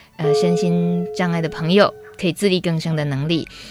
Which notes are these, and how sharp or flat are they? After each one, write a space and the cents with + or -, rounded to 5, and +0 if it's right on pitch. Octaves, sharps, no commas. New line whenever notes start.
G#4 +45 F5 +0